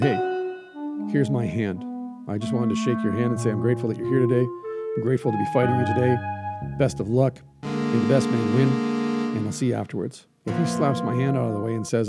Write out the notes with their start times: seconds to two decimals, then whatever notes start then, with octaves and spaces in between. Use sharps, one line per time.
0.02 F#4
0.73 D4
0.96 G#3
1.71 B3
2.41 A3
3.33 A#2
3.99 F4
4.63 A4
5.25 D#3 G#5
5.62 G2 D#5 F#6
6.62 C#2
7.63 D3 G#3 A#3
10.48 A#2 E3 F3 A#3 B3 E4 F4